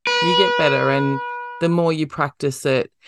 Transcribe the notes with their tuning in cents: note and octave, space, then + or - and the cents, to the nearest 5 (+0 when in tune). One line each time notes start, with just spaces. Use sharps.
B4 -30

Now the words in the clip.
You get better. And the more you practice it,